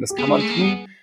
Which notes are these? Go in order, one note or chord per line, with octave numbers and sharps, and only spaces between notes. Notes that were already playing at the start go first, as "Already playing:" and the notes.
G4
B3 G#4
G#3
A3
A#3
B3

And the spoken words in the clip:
Das kann man tun,